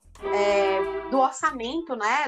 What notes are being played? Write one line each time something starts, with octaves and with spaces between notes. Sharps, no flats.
E4 G4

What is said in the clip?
é, do orçamento, né?